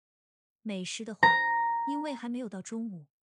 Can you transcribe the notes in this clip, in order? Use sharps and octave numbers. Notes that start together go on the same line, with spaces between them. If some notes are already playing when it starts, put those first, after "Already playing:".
A#5